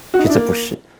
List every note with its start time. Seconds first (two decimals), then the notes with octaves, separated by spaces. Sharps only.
0.14 F#4
0.19 D#4
0.24 E4
0.29 D4
0.35 A#3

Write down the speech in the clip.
其实不是。